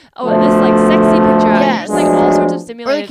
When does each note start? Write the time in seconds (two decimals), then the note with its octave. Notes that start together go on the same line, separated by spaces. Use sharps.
0.25 B2 D3 F3 A3
1.88 F3 F#3 G#3 A3 B3 D4